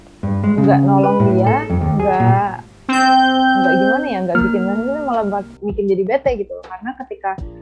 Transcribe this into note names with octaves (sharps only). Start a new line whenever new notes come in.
G2
G#3
C#3
B4
A2
A4
F2
D#2
G#4
A#2
C4 G6
A#3 F6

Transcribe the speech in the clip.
nggak nolong dia nggak nggak gimana ya nggak bikin maksudnya malah bikin jadi bete gitu karena ketika